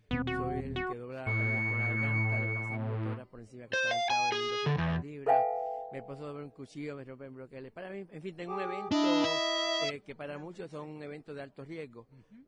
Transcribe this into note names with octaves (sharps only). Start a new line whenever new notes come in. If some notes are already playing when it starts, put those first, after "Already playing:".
D#1 B2 B3 C4
F#4
F#4
A2 C#7
C5
F5
G#5
G#4
D3
E2
A4 B4 E5 F5 G5 G#5
G4 G#4 D6
D4 E4 D#5
E5